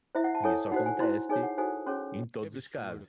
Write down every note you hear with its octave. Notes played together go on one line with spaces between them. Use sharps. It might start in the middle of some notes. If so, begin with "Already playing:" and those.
E4 C5 E5
F#5
A5
E4 A4 C#5 G#5
D#4 F#4 C5 F#5
G#5
E4 C5 C6
D#4 G#4 C#5 G#5
F#5
D#4 F#4 A4 C5 G#5
C#4 G#4 C#5 C6